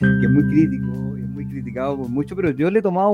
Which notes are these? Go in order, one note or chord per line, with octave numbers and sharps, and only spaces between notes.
D#2 C3 G3 C4 G6